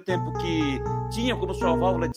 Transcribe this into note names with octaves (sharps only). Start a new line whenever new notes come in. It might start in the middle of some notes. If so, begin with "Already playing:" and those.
B1 A4
G#4
B1
G#4
B1 A4
B1
B2 A#4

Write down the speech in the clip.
tempo que tinha como sua válvula de